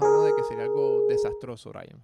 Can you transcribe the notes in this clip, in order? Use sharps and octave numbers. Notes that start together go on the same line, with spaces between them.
G#4 A#4